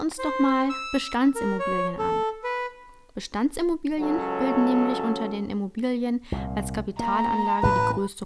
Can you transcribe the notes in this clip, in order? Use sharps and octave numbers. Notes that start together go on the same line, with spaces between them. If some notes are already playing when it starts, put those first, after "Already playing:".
C5
E6
A#4
C#5
A4
B4
C#2 F#3 C#4 A4
C2 A#2
A#3 A#5
A1 A2 B4